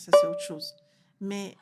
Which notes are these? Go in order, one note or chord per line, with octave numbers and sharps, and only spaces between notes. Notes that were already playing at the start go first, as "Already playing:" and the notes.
D5